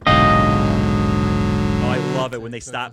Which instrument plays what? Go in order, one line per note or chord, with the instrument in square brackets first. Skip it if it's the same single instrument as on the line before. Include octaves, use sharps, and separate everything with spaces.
[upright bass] E1 A#1 [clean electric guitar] G#2 F5 G5 [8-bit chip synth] D3 F#3 [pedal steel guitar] D#5